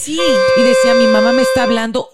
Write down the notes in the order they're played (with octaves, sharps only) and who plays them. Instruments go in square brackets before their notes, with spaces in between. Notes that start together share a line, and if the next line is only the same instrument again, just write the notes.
[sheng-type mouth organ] C5 D6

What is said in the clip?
Sí. Y decía, mi mamá me está hablando.